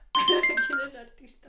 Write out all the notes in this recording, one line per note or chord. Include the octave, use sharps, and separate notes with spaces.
C6
G7
C7
G6
F6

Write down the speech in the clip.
¿Quién es el artista?